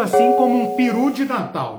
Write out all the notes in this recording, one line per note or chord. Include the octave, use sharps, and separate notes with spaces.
G#4 C#5 F#5